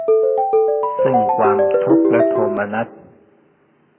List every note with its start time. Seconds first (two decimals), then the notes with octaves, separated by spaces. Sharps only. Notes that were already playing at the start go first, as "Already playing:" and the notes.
Already playing: E5
0.08 A4
0.23 C5
0.38 G5
0.53 A4
0.68 D5
0.83 B5
0.99 C5
1.14 F#5
1.29 A5
1.45 G4
1.59 D5
1.74 B4
1.90 E4
2.05 G4
2.20 E5
2.36 F#4